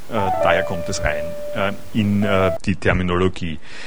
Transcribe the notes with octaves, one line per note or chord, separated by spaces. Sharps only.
A5
F#5
E5
D5
E5
E5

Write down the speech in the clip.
Äh, daher kommt es rein äh, in äh, die Terminologie.